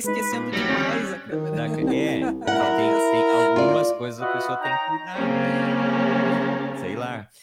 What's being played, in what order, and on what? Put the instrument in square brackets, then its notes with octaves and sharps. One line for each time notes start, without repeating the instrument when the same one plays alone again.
[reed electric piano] G#3 D#4 [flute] B4
[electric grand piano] A#2
[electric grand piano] C2 F2 F#3 [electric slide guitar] G3 [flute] A#6
[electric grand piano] D3 D#3 F3 [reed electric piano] C4 G6 A6 [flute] C#4
[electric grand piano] E6 F#6 G#6
[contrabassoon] D#3
C2
[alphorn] E4 [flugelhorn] A#4 [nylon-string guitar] F#5
[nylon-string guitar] F4 D5
[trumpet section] F4 F#4 B4 D#5 E5 F#5
D#4 C#5 G5 A#5
[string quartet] C#3 F#3 A#3 C4 C#4